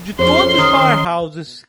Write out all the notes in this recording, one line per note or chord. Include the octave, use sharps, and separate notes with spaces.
F2 C#4 G#4 C5 C#5 C6
D#3 A#5 D#6 F6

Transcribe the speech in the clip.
de todos os Powerhouses